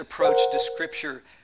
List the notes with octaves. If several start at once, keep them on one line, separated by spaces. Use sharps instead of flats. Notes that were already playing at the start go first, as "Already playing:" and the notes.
A#4 C5 F#5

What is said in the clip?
approach to Scripture